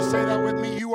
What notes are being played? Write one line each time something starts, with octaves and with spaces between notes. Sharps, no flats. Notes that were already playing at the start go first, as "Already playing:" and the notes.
Already playing: C3 F#3 G#4 A4 C#5
A4 C#5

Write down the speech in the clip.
say that with me? You